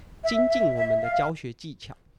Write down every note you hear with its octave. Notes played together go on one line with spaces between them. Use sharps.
E5
E5
E5
F5